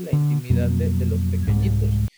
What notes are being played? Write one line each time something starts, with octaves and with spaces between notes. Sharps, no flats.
D3
F2 B2 F#3 A#3
C2 G#2 G#3